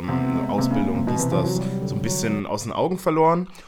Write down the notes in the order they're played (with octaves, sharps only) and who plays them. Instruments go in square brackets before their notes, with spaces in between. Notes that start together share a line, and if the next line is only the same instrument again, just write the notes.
[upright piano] C3 [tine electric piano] B3
[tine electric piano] G#3
[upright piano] C3 [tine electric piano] A#3
[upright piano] C#3
[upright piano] C#3 [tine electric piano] F#3
[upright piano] C3
[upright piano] B2 [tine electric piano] E3
[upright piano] C3
[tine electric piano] C3 [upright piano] F3
[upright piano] F#3
[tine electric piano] F#3 [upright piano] G3
[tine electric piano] D3
F#3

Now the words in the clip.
ähm, Ausbildung, dies, das, so ein bisschen aus den Augen verloren.